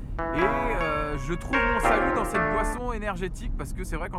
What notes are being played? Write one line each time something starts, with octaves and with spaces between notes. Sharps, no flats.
E3
C#3 E4
C#5
A#4 C5 C#5
D#2 A#2 C4 F4 G4
A3 D4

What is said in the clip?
Et euh, je trouve mon salut dans cette boisson énergétique parce que c'est vrai qu'en